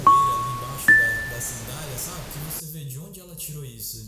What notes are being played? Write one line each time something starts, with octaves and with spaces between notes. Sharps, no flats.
C#6
A6